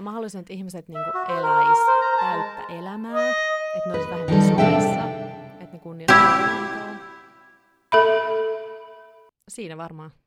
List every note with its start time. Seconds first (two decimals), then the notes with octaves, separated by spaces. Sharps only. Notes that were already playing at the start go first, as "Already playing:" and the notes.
0.95 E5
1.14 F#4
1.29 C5
1.43 A#4
1.64 A#4
1.87 C5
2.01 A#5
2.18 A5
2.31 G#3
3.11 D#5
3.94 B4
4.28 D#3 F3 G3 A4
4.58 C3 D4 A4 E5 F5 G5
6.08 E4 G4
7.92 A4 E5 B5